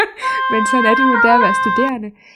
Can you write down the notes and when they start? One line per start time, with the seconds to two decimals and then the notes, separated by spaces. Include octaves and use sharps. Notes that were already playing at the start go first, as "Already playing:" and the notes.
0.23 C5
1.14 A#4
1.28 B4
1.41 C5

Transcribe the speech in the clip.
men sådan er det nu, der at være studerende.